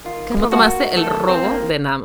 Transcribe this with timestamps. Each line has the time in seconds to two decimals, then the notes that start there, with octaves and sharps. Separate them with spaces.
0.05 D#3 F4
0.51 A#3 F4 F#4
0.97 D#3 A3 A4
1.28 C4 C5
1.43 A#3 F4